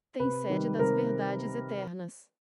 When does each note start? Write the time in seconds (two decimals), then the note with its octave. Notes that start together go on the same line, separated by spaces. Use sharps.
0.20 C3 B4
0.50 D#3 G3
0.79 C3 A#4